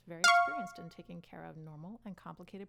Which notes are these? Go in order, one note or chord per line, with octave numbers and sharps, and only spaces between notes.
F5 C#6